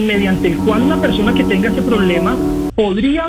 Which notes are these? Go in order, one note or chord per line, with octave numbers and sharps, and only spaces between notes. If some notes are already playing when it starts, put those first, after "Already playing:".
F#2
D3
F#2
F#2
D3
F#2
F#2
F#2
F#3
E4
D3